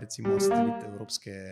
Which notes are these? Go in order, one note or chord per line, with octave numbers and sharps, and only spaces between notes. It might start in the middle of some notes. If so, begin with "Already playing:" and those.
G3
G3
A#3